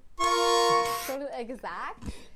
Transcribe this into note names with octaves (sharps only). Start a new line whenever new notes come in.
F4 A#4 C#6